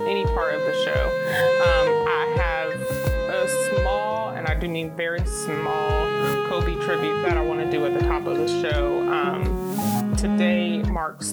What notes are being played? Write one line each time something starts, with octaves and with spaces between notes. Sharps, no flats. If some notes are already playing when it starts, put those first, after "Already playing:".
Already playing: A#4
C5
C5
A#4
C5
C5
G#4
G#4
F4
F4
F4
F#3
G#3
G#3